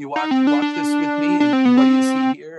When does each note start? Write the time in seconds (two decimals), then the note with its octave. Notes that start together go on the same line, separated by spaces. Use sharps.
0.16 D#4
0.31 C4
0.47 D4
0.62 D4
1.40 D4
1.53 C4
1.65 B3
1.77 C4